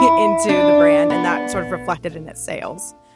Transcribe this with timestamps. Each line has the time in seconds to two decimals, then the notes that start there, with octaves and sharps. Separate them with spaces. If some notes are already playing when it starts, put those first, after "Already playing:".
Already playing: E4
0.49 D4
1.10 B3